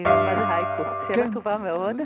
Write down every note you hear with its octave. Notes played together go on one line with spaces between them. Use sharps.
G2 E5 F5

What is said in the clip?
מה זה הייקו? שאלה כן. טובה מאוד.